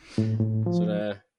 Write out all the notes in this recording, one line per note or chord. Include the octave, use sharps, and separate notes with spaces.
A2
A2
F3